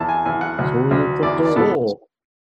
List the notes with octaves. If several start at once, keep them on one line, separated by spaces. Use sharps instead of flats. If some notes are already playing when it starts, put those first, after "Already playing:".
Already playing: E2 A5
G#5
E2 G#5
F#5
D2
D2
E2 D5
D5
B3 A4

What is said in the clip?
そういうことそを、